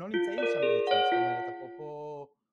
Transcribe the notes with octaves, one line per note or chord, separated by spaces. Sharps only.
F4
A#4 D5
G#4
C#5 F#5
F4